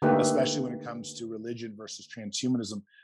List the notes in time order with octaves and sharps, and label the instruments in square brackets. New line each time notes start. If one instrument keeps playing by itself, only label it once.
[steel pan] D3 A3 A#3 D#4 G4 B4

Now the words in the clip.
especially when it comes to religion versus transhumanism.